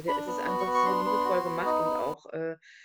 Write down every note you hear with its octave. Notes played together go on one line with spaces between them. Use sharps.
D4 B5
B3
F#4
C#6
B3
C#6
D4 C6
B3
F#4
B3
D#4
B3